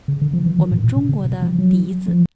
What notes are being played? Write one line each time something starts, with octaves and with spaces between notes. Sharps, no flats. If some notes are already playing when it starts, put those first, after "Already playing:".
C#3
D3
F3
E3
D#3
A2
A#2
C3
C#3
C3
F3
F#3
F3